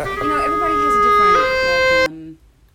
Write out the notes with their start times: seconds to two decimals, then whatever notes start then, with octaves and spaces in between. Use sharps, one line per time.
0.05 G4
0.17 G#4
1.35 C5